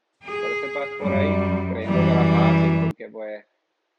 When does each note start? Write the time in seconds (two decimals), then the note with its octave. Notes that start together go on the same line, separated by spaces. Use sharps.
0.23 G#4
1.00 F#2 G3
1.85 F#2 E3 G3